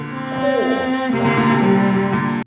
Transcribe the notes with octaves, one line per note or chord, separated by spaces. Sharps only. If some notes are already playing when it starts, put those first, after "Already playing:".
Already playing: A#2 D3
C4
C3 A#3
A#2 D3
A#2 D3
C3
C3 G3
A#2 D3